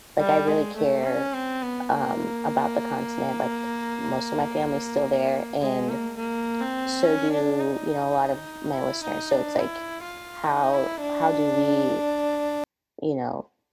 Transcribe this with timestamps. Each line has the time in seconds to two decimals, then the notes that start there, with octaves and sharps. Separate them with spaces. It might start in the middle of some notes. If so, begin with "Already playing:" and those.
0.19 G3
0.48 G#3
0.76 A3
1.04 C#4
1.33 C4
1.62 B3
1.90 A#3
5.61 G#3
5.89 A#3
6.17 A#3
6.61 C4
7.03 C#4
7.32 D4
7.60 D#4
8.74 E4
9.03 D#4
9.31 D4
9.60 E4
10.03 F4
10.45 D#4
10.74 E4
11.02 D4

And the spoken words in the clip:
like i really care um, about the continent like most of my family's still there and Yeah. so do you know a lot of my listeners so it's like how how do we you know